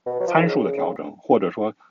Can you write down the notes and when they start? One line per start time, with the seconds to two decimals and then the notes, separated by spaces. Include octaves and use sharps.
0.06 B2
0.20 F#3
0.27 F3
0.35 D#3
0.42 C#3
0.77 C#3